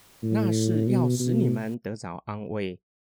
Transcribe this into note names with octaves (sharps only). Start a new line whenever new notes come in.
A2
B2
B2